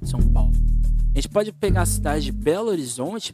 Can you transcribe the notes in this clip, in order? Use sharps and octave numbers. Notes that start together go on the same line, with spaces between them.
F1
D#1
G1 G#3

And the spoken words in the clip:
de São Paulo. A gente pode pegar a cidade de Belo Horizonte,